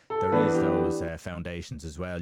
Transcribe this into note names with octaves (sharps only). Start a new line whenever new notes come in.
A4
E3 B3 D4 B4
G4